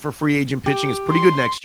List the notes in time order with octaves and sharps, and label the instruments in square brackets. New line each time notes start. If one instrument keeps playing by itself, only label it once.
[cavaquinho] G4
[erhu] C6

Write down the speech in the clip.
for free agent pitching is pretty good next